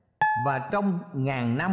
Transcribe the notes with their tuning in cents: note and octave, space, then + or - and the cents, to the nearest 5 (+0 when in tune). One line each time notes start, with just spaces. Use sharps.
A5 -45